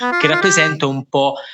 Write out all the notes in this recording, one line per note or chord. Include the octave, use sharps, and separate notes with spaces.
B3
F4
D4
F4
G4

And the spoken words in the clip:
che rappresenta un po'